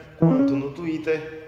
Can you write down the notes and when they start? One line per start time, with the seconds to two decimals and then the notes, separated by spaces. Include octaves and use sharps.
0.22 E3
0.31 C4
0.39 C#4